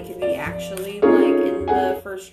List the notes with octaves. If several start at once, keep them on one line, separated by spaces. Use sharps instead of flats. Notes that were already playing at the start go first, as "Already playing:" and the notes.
D5
C#4 D#4 F4 G#4 C#5
G#4 F#5 G#5